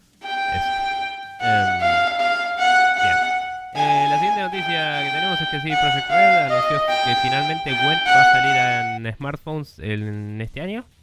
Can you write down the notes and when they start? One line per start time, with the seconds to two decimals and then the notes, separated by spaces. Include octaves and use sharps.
0.23 G5
1.41 F#5
1.80 F5
2.19 F5
2.58 F#5
2.97 F#5
3.76 G#5
4.54 G5
4.93 G5
5.71 F#5
6.10 F5
6.49 D#5
6.89 G5
7.67 G5
8.06 F#5
8.45 F#5